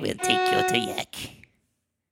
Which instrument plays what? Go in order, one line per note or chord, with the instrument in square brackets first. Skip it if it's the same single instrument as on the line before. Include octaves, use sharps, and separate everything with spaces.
[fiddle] F#4